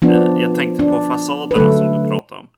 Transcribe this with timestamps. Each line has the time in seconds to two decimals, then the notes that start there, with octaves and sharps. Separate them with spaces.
0.02 F3 B3 D4
0.79 D4
1.51 B4
1.55 D3 F#3 A3 A4